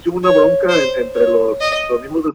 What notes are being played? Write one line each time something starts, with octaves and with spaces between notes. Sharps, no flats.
C#5
C5
C#5
D#5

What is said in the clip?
sí hubo una bronca entre los, los miembros del